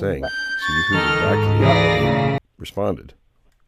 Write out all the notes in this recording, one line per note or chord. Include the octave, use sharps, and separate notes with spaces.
G6
C#6 A6
D#3 A4 D#5 F6
G#2
E3 D#4 G#4 D5 F5 A#6
A#2 C#3 A3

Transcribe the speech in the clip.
saying. So you hooted back to the Yep. owl, and he responded.